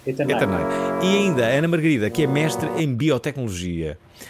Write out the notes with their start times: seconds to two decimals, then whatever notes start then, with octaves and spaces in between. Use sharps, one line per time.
0.19 F#2 C#3 F#3 A#3 E4
2.07 A#2 F#3 B3